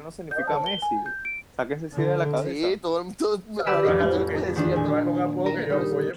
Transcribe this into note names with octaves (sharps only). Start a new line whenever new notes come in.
G6
A5
G7
G#5
G6
D7
D3
G4 B4 D5 E6
A1 F2
E2 D#3 D4
A#2 G#5
A#4
G3 D#4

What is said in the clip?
no significa No. Messi. Sáquense esa idea de la cabeza. Sí, todo el mundo, sea, no es marico, tú algo le que- puedes decir a todo no el es un mundo apodo quién que es yo el pecho- apoye,